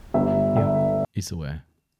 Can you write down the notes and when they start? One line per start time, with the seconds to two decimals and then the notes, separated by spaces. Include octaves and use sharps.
0.14 G1 E5
0.57 D3 E5